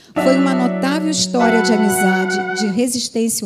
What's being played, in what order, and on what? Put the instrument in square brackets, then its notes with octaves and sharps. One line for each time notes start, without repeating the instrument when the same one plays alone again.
[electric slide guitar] F#3 [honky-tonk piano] D4 E5 [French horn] E4
[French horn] F#4 [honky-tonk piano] B4 E5 A5 [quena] F#5